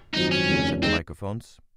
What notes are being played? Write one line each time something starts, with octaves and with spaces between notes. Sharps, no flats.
G#1 F#2 F3 C4 D#4 F#4
C#4
F1 F2 C#3
G#3 C4 D#4